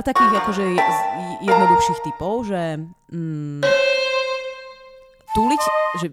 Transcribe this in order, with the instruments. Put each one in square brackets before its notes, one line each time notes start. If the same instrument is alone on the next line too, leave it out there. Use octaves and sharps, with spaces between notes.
[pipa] F3 F#4 C#6
F3 F#3
E5 G5 A5
A#4 F5 A5 A#5
[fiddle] C5 [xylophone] C#5
[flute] A5
[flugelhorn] D#5 [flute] C6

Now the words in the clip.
takých akože jednoduchších typov, že mm, túliť, že